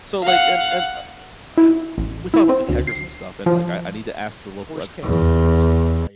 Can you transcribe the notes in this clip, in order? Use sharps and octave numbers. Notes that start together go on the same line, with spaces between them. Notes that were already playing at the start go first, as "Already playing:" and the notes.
F5 F#5
E4
A1
E4
C4
D2
C7
F3
E2